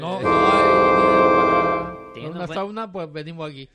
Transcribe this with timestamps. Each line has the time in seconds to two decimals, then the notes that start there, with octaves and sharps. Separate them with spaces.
0.23 C2 F2 G#2 E3 C5 D6